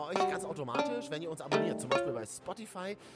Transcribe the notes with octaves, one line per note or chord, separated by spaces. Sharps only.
G3 F#4
C#4 D4
D#3 G3 A3
F4 C#5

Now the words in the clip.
euch, ganz automatisch, wenn ihr uns abonniert, zum Beispiel bei Spotify